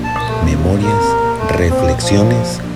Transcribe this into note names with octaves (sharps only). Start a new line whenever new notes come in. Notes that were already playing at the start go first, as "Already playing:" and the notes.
A5
A3
C#3
A#4
A3
C4
F3